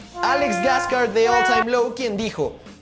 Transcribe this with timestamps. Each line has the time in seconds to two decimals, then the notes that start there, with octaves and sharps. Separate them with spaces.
0.15 F4
1.25 F#4